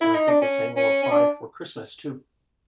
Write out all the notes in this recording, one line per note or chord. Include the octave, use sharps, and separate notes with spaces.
E4
D#4
D4
C#4
C#4
C#4
D4